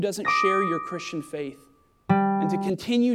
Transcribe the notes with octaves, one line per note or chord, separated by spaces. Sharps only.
D6 D#6 A#6
G3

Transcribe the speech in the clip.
doesn't share your Christian faith and to continue